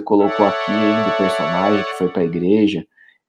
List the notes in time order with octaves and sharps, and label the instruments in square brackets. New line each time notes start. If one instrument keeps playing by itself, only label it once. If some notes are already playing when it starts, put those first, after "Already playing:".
[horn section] A4 E5 [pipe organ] C#5 D5 F#5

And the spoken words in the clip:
colocou aqui, hein, do personagem que foi pra igreja.